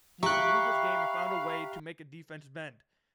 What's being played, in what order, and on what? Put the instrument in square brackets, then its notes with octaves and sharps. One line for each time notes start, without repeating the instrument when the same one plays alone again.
[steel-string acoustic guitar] G4 [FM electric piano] E5 A#5 [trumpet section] F5 B5 [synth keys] C#6 F#6